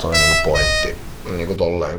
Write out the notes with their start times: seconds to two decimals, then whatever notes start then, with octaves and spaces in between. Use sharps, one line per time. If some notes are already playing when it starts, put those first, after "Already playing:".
0.13 E5
0.54 D#5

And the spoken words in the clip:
toi niinku pointti, niinku tolleen